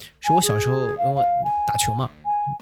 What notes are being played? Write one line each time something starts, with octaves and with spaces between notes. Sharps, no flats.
G#5
G#4
F5
F5
G#5
G#5